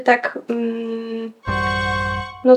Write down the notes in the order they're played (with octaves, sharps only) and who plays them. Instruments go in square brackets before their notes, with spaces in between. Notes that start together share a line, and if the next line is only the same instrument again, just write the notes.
[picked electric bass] A1 F#2 G3 [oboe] C5 [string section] F#5 C#6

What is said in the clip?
tak, mm, no